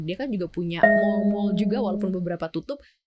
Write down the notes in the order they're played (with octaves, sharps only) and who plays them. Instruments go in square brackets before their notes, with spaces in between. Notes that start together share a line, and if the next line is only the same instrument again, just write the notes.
[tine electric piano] G#3 [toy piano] E5